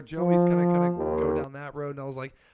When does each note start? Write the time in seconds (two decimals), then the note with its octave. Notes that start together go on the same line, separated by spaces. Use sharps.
0.19 F3
0.97 D#2